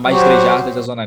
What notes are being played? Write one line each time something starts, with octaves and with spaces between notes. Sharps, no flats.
F#3 F#4 G4 C5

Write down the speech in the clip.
mais de três jardas da zona